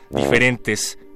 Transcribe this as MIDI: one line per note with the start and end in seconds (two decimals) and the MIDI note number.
0.13 0.36 37